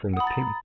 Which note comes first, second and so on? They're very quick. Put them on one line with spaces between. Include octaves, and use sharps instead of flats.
F#5 D#6 B5 A#5 A6